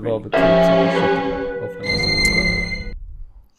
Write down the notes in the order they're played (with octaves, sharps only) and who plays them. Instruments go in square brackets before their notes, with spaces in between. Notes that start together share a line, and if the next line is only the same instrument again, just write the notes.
[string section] F3 G3 C#4 [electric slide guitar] A#4 C5 E5
[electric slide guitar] B4
[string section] G#1 F3 C7